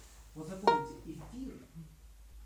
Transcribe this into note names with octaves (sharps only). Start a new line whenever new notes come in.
A#4